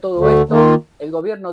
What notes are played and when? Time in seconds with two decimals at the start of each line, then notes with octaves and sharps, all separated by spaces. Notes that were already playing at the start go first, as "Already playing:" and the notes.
0.16 D2 D3 A3
0.49 D#3 A#3 F4